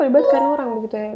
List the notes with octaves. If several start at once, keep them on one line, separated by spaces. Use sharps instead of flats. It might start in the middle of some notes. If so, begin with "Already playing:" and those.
B4
C#5
F5
A#5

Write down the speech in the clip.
apa libatkan orang begitu ya